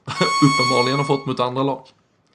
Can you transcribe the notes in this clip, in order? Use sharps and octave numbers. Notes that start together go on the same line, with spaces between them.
C#6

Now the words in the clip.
uppenbarligen har fått mot andra lag.